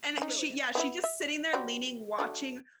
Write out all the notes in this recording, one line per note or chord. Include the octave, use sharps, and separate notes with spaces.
C#4 D#4
B3 E4 E5
E5
F#3 G3 C4
F#3 A3 D4